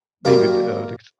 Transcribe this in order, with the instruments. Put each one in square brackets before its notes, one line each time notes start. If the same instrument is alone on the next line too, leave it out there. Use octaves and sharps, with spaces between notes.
[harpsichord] F#2 D#3 G3 A#3 A#4